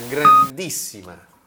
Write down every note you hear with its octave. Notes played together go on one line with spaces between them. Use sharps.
D#6